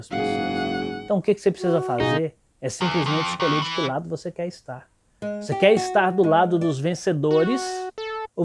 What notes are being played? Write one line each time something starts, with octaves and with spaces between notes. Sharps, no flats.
F#1 G#2 G#4 F5 F#5
F#4
B2 D#4 F4 G#4
E2
F2
D#2
E3
G#3
G4
F#4
G#3
D5
F#4
A4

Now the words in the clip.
as pessoas. Então, o que você precisa fazer é simplesmente escolher de que lado você quer estar. Você quer estar do lado dos vencedores ou